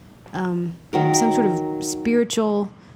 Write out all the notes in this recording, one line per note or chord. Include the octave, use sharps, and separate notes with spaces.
D#3 F#3 A#4